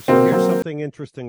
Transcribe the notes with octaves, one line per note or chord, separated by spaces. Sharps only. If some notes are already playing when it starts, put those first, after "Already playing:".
B2 A#3 C4
F#3 A#3 C4